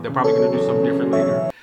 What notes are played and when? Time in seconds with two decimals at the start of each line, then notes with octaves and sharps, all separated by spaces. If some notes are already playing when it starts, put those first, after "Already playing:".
Already playing: E2
0.09 C#3
0.23 C#4 A4 C#5
0.39 F#3
0.54 E2
0.68 C#3
0.83 C#4
0.98 F#3
1.13 E2 C#5 E5
1.28 C#3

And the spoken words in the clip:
They're probably gonna do something different later.